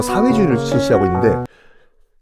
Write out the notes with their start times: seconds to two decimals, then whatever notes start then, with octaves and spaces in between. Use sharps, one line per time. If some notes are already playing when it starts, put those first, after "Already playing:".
Already playing: B3
0.09 F#4
0.30 C#3
0.51 A#3
0.72 C#4
0.93 F#4
1.14 B2